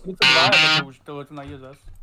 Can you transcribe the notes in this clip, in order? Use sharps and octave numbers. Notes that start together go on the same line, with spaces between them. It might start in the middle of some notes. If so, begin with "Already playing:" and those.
C3
D#3